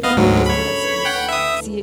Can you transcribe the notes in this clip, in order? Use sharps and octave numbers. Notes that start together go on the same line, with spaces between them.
B3 D#5 F5
D2 G#2 F#3
C#5 B5
F#5 G5 B5
E5 D#6